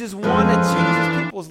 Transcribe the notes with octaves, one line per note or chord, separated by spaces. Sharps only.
F2 F3 G#3 C4 C#4 F4 A4 B4
E3 D4